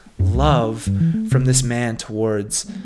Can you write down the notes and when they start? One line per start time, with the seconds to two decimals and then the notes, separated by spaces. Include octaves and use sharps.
0.20 F#2
0.34 C2
0.50 D#3
0.63 D4
0.87 G2
1.00 E3
1.14 A3
1.31 C3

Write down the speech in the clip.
love from this man towards